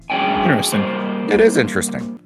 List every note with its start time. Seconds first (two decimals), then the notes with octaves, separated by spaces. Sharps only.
0.10 G2 F#3 G#3 C#4 G5 G#5
0.72 G3 A#3 C5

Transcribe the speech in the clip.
Interesting. It is interesting.